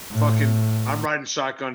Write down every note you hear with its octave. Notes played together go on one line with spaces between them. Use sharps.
A2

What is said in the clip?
fucking, I'm riding shotgun.